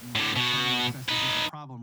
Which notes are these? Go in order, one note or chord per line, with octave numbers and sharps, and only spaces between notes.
A2 D3
B2 F#4
D#4 B4